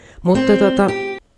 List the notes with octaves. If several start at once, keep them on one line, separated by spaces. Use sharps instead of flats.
C4
G4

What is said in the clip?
Mutta tota,